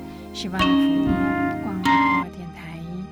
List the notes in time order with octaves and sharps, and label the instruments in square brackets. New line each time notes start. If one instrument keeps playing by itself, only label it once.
[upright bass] E3 [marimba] C#4 C#6 [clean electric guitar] D#4 D#5
[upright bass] G#2 F#3 [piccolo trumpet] F4
[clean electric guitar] C#4 D4 [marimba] A#5 A#6 [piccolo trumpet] C6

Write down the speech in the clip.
希望福音广播电台